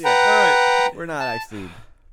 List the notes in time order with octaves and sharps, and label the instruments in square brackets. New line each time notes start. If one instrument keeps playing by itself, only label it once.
[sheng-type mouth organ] B4 F#5 G5 A#5
A5